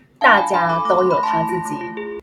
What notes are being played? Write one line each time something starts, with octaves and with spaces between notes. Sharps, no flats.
D4 F5 A5
F4 G#5 B5
D4 G#5 B5
A4 B5 D6
A3 D6
A3 C6
B5
A3
A5 C6
E4
F4
A3
F4
G#4